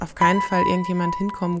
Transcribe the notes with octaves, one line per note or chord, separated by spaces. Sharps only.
B5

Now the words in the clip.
auf keinen Fall irgendjemand hinkommen